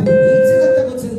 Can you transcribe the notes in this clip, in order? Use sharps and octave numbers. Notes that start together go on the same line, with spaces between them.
C5